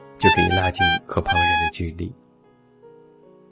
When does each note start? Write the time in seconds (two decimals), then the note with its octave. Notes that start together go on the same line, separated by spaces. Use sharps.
0.23 A5
0.36 G#5
0.49 G5
0.62 G#5
0.78 G5
1.27 G5
1.34 G#5